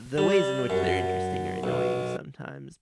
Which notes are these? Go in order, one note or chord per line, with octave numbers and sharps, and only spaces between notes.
G3
F#2
B1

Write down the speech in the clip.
the ways in which they're interesting are annoying sometimes,